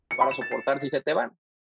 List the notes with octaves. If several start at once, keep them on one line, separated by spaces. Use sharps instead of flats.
C#7
B5
E7
A6
C7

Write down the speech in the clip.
para soportar si se te van.